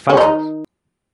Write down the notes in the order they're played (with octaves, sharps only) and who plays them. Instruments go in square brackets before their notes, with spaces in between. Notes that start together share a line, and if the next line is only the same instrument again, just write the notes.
[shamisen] C#4
D#3 D#4